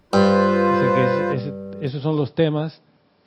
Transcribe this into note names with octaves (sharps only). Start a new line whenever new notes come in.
G2 F4 B4 C5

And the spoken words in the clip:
O sea que es- es- esos son los temas